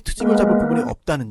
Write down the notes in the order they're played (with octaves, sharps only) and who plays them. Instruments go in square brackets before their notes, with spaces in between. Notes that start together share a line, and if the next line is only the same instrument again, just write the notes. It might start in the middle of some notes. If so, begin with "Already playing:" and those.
[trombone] G#3 [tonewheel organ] A#3 B3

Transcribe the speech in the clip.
트집을 잡을 부분이 없다는